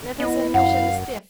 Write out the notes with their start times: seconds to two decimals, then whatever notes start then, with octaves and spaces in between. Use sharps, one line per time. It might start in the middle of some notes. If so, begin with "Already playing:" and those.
0.20 B3 E4 D#5
0.54 F#2 F5 F#5